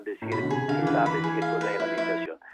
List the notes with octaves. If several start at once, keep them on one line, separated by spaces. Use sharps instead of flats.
A2
B2 B5
D3
C3 G#4
D3 F5
E3
D3 B4
E3 B5
G#4
F5
B4
F3 E4
E4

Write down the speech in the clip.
decir que sabes cosa es la meditación.